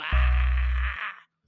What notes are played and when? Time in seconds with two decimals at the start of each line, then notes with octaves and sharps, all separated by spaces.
0.13 B1